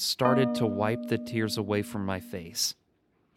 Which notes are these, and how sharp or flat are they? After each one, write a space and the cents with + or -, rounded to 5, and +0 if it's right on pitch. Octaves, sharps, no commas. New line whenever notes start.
A#3 +40 D4 +0 D#5 -40